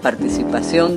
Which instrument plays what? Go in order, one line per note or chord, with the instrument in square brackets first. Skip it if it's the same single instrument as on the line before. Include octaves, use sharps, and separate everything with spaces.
[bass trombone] E2 [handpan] G#3 D4 F#4